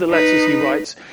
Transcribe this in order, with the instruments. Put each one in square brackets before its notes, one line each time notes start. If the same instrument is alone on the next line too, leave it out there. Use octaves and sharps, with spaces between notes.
[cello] D#4 B4